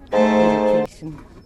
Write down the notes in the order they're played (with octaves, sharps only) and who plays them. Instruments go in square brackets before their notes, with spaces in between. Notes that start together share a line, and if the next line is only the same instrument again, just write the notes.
[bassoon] G#2 [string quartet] A3 A4 C5